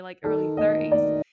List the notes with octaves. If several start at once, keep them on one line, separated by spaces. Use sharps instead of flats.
D#3 A4
D#5
D5